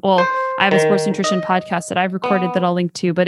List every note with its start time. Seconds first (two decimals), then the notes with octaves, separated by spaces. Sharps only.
0.18 C5
0.71 D#3
1.24 D#5
2.24 B3